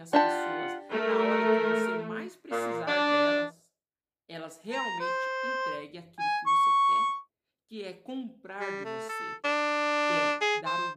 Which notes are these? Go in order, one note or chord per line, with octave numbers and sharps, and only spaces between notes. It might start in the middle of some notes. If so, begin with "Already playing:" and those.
D4 F4 G4 F#5 A5
A3 A#4
A#2
D4
A#5
C5
G#5
C#6
G3
A3
A4
D4
G#4
C5